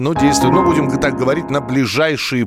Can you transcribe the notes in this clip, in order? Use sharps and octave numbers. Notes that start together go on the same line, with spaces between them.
C#2 G#5
G#5
C3 F3 A#5
C6
C#2